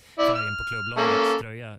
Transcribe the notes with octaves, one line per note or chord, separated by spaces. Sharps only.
E4 D5
F6
A#3 C#4 A4